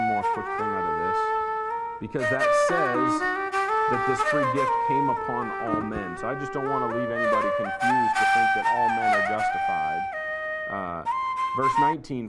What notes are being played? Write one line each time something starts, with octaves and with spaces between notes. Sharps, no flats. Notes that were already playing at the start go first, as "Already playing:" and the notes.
Already playing: F#5
A#4
F#4
G4
A4
A#4
D#5
D#5
D5
F#4
G4
F#4
D#4
F#4
G4
G4
A4
G4
A4
D#5
D5
C5
C5
A#4
A4
G4
D#4
G4
F#4
G4
A4
D5
D#5
D5
C5
D5
G5
G5
A5
G5
A#5
A5
G5
F#5
D#5
F#5
F#5
G5
D#5
A#5
C6
C6
C6
A#5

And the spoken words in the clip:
more quick thing out of this because that says that this free gift came upon all men. So I just don't want to leave anybody confused to think that all men are justified. Uh, verse 19